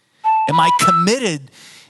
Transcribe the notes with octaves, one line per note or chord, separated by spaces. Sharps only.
A5
B5
E6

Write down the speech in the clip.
Am I committed